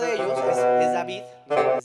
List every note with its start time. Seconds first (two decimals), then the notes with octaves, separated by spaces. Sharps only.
0.01 E3
0.18 C3
0.35 C3
0.42 B2
0.57 B2
1.50 D3
1.56 C3